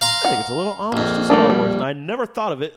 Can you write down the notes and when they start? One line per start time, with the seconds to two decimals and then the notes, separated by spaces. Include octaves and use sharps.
0.01 F5 A#5 C6
0.25 F#5
0.92 A#1 F2
1.30 A3 A#3 D4
1.50 G3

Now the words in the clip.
I think it's a little homage to Star Wars, and I never thought of it